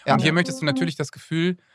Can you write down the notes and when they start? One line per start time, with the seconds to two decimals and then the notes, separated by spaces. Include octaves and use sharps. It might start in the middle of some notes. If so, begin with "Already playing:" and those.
0.10 A3
0.17 F#3
0.44 C4
0.70 C4